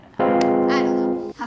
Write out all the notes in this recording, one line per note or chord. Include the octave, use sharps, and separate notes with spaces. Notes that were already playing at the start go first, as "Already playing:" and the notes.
G#3 C4 F4 G#4 B4 F5